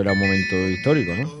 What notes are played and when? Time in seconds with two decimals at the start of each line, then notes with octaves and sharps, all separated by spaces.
0.09 A6 C#7
0.23 B6 D#7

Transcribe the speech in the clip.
era un momento histórico, ¿no?